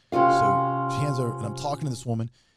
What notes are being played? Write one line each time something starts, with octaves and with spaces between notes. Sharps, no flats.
C3 C#4 F4 F5